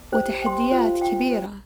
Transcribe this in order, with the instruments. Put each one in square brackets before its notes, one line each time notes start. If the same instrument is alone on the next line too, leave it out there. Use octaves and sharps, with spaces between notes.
[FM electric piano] G4 [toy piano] C5
[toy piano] G5 C6
[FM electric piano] F4 [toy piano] C5
[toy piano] G5 C6
C5